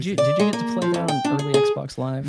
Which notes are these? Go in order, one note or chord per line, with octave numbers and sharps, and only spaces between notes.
D5
G#3
A#3
F3
F2
G5
D4
G#4
G#4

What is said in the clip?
Did you did you get to play that on early Xbox Live?